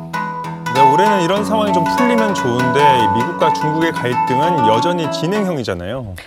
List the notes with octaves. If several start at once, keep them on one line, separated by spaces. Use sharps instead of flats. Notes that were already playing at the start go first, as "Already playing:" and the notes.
Already playing: E2
G#3 B4
E2
B4
B3 A4
G#3 B4
F#2
A3
B4
F#2 C#5
B4
F#2
B4
E3 B4
A4
F#2
B4
F#2 B4
A4
F#2
B4
E2 B4
B4
E2 A4
A4
E2 C#4
D4
F#3 C#4
E2 E4
F#3 F#4